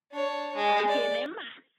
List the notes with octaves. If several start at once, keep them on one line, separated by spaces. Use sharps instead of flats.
D4 C#5
G#3
D5